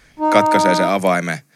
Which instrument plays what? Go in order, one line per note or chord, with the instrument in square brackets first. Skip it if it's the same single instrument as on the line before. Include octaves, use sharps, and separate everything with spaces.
[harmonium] D#4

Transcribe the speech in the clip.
katkaisee sen avaimen,